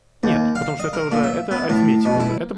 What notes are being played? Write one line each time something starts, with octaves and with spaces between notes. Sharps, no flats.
D#2
F5
D#5
A#4
A#2
E5
B3
A2
B2
E4